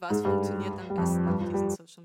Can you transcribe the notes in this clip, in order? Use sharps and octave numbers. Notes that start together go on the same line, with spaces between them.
G#2 G#3
G2 G3
G3
F2 F3
G2
F3
G3